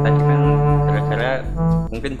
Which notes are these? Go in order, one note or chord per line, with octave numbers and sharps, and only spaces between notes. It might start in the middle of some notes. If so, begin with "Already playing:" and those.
Already playing: D3
E3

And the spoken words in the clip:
tadi kan gara-gara mungkin